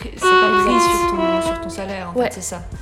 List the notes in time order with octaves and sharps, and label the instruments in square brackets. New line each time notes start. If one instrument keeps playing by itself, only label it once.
[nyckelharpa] F#4
F4
E4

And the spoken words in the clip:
c'est pas pris sur ton sur ton salaire en fait, c'est ça.